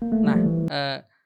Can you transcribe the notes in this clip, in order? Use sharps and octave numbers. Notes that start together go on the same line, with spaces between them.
A#3
A3
G3
F3
E3